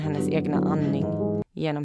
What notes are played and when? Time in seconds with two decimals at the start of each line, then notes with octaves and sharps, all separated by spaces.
0.02 G2
0.18 D3 F#3 B3 E4
0.35 G2
0.51 D3 F#3 B3 E4
0.68 G#2
0.86 E3 G#3
1.02 G#2
1.20 E3 G#3